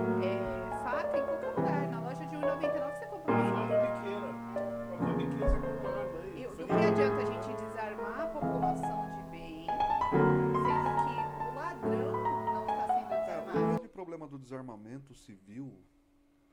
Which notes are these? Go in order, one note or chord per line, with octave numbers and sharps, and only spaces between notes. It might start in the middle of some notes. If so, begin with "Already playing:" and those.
Already playing: A2 F#3 A#3
G#5
D5
D5
C#5
C#5
C5
C3 E3 G3 B4
C#5
D5
A#2 G3 A#3
D#5
D5
E2 C#3 F3 A#3
C#5
C5
C5
A2 F3 G#3 G4
G#4
G#4
G#4
A#4
E5
F2 C3 E3 G#3 F5
F#5
G#5
G#5
G#5
A5
B5
F2 D3 F#3 A#3
C6
B5
A5
A#5
G#5
A#5
A5
A5
A2 F#3 A3
B5
A#5
A#5
G#5
F#5
E5
E3 A3